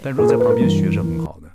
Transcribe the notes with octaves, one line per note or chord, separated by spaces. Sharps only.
A#2 G#4
A#4
B4
A#4
G2 E3
E3